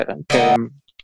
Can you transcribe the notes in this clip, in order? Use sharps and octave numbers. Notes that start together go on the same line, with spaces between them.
D3 G#3 B3 D#4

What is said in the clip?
que,